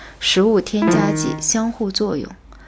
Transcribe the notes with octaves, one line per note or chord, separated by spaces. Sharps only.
E4
F3
D#3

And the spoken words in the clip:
食物添加剂相互作用，